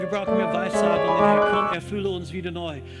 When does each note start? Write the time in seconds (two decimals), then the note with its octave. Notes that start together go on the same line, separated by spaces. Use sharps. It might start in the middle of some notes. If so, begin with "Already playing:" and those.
Already playing: C#5 D5
0.27 A3 D5
0.73 G#3 C#5 E5
0.85 D5
0.96 C#5
1.08 G#5 B5
1.19 G#3 B5 D6
1.42 D6 F#6
1.53 C#6 E6